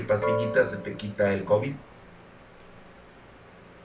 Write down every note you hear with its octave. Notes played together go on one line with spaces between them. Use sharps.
A4 C5 D5 B5 C#6 F6